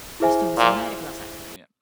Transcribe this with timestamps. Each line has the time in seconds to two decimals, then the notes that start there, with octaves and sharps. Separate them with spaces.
0.20 E4 G#4 C5 E5 G#5
0.57 A#2